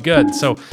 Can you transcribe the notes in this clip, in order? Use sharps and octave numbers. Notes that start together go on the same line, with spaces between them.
D4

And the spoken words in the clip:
good. So